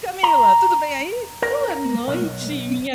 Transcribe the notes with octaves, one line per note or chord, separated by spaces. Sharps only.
A#5
A#4
B1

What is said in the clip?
Camila. Tudo bem aí? Boa noite, minha